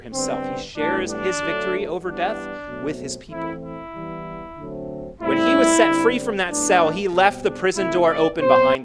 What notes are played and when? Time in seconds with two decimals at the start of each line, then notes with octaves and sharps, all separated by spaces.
0.13 D3 G3 B3 C4
0.76 A2 E3 G3 B3 D4
1.08 D4
1.40 D3 F#3 A3
2.03 E3 G3 B3 D4
2.67 B2 F#3 A3 C4
3.30 E3 A3 C4 E4
3.62 E4
3.93 E3 G3 B3
4.57 D3 F#3 A3 C4
5.21 A2 G3 C4 E4
5.85 D3 G3 C4
6.48 A2 F#3 B3 D4
7.11 B2 G3 C4
7.43 D4
7.75 C3 E3 A3 C4 E4
8.07 D5
8.39 B2 F#3 C4 C5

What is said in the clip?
himself, he shares his victory over death with his people. When he was set free from that cell, he left the prison door open behind